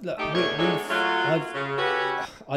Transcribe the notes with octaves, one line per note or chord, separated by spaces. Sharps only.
A3 D#4 G4
E2 B2 A3 C#4 D4 C#5
E2 F#3 G#3 D4 A4 C#5
F#3 A3 F4
C#3
C#4 F#4 G4 A4 B4 C#5